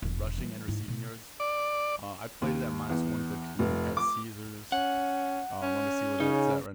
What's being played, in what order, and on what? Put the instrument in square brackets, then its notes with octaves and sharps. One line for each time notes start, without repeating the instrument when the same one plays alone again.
[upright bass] E1 F2
E3 G3
G#2 E4
B2
[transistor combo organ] D5
[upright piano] D#2
E2
F1
D6
[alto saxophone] C#4 [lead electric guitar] F#5
[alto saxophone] C#4
[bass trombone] C#3 [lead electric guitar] D#4